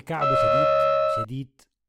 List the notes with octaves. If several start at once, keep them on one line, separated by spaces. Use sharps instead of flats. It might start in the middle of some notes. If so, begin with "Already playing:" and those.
C#5 D#5 E6